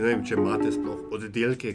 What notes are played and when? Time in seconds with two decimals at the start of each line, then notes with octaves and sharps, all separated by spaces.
0.13 B3
0.37 D4 F4 G#4
0.60 D4
0.84 F#4 A4